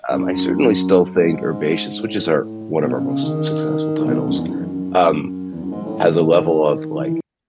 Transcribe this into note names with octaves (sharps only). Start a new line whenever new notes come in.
F#2
F#2
G#2
A2
B2
C#3
C#3
D#3
A2
B2
F#2
E2
F#2
E2
F#2
G#2
A2
D#3
D#3
E3